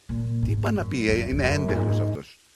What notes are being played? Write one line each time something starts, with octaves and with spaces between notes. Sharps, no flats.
A#2
G#2
F#2
F#2
E2
F#2
A#2
G#2